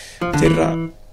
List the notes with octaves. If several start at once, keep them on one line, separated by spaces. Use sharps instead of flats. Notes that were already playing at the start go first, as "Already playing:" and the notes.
F3
D3
E3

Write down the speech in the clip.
Þeirra